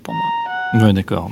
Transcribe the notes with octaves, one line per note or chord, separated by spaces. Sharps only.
A#5
F#5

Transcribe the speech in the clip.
pour moi. Ouais, d'accord.